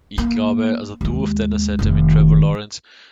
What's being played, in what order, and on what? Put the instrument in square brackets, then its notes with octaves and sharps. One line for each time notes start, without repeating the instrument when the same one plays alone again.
[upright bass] A#3
D#2 G#3
F1 D#3